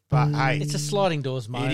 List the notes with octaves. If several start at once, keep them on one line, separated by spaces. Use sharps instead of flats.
D3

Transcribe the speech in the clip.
but hey, It's a sliding doors moment.